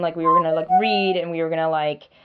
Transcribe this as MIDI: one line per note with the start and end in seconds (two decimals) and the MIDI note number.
0.24 0.40 84
0.49 0.63 75
0.68 0.78 78
0.82 1.10 78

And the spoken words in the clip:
Like we were gonna like read and we were gonna like